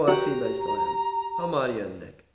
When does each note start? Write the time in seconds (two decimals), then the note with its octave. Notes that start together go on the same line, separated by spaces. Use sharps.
0.08 F#4 G4 A#5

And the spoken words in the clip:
a szida iszlóhem. Hamar jönnek.